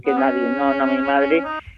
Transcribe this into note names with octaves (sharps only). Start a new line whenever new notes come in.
B3
C#4
C#4
D#4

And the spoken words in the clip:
que nadie. No, no, mi madre.